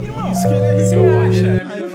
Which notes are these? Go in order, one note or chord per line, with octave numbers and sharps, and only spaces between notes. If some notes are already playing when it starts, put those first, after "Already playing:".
Already playing: B2
F#3
F5
A2 B4 D5
F#3
A2 F#4 A4
F#3